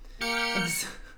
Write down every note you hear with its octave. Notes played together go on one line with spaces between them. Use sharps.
A#3 G4 F6 G6 C#7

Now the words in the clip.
Das,